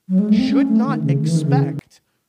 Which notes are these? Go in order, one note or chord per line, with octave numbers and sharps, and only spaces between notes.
F#3
G#3
A3
C4
C#4
A3
D#3
C#3
D#3
E3
D#3
C#3